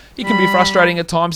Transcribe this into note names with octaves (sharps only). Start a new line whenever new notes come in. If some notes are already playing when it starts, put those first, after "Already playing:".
G3 B5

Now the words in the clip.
He can be frustrating at times.